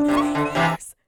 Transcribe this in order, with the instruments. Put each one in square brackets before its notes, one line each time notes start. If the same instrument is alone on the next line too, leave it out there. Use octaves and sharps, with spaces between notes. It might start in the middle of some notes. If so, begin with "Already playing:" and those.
Already playing: [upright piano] D4
[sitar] C3
A#2
D3
C3 E3